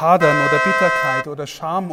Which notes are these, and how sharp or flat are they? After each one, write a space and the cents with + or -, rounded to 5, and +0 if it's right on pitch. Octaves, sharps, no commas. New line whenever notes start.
C5 -15 E5 -35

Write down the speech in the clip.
Hadern oder Bitterkeit oder Scham